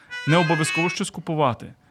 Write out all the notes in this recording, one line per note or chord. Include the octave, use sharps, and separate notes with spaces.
B4
C5
G#4
F#4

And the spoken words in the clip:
не обов'язково щось купувати